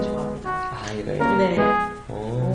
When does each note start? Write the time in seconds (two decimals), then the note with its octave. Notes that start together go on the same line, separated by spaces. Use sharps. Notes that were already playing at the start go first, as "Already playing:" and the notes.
Already playing: G#3 B3
0.45 F#4
1.20 A#3 C#4 A#4
1.57 G#3 B3 G#4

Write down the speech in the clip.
좋아합니다. 아, 이래. 네, 어.